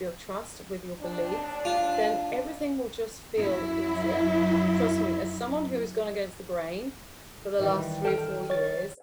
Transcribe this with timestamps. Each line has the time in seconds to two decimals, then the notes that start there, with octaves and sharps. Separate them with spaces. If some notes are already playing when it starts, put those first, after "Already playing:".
1.00 D#2 D4
1.65 F4
3.38 F#2 F#3 E4
7.59 D#3 E3 G3
8.05 A4 G5 F6
8.50 C#5 A6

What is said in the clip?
your trust, with your belief, then everything will just feel easier. Trust me, as someone who has gone against the grain for the last three or four years